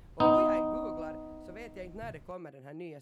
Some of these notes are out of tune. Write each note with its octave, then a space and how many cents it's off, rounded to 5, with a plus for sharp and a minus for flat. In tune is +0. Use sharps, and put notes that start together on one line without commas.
B3 +20 D#4 +5